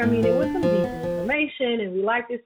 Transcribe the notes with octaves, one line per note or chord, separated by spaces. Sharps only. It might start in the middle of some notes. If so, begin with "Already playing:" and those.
A2
F3
D4
F3
B3
F3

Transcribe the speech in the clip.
I mean it was some decent information and we liked it.